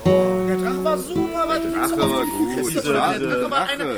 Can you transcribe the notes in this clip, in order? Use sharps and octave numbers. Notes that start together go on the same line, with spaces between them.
F#3
E4
A#5